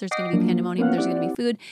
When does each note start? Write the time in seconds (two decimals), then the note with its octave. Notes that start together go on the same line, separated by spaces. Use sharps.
0.11 D#5 F#5 G5 D6 A#6 C7
0.33 F3 F#3 A#3 D4
0.78 A#3 B3 C#4 F4 F5 F#5
0.97 C4 E4 G4 D5 F#5